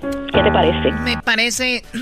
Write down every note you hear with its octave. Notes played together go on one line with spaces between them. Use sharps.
C#4
D#2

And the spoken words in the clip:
¿Qué te parece? Me parece